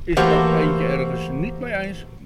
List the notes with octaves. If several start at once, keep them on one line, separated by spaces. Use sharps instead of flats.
E3 A3 A#3 F#4 G4 C5